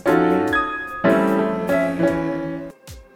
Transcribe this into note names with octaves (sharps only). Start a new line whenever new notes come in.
C#4 D#4 F4 F#4 A4
D#6 G#6
E3 G3 A3 C4 C#4 E4
A3
C#4 E5
E3 C#4